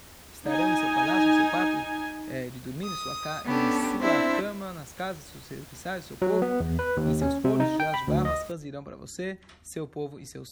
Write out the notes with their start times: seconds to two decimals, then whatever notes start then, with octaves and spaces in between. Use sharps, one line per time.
0.47 D#4 G#5
2.85 D#6
3.45 B3 C#4 D4 G4 A4
4.00 C4 D4 E4 C5 E5
6.22 F#3
6.42 B3
6.60 E2
6.79 B4
6.97 D#2
7.21 C#4
7.44 C3
7.60 D#4
7.80 G5
7.94 B5
8.08 D2
8.25 D#5